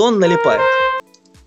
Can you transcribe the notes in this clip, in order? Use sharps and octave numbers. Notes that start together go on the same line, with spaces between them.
A#4
C5